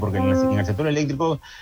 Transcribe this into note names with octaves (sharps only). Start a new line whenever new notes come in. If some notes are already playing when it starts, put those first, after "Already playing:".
C4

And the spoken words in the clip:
Porque en, el sector eléctrico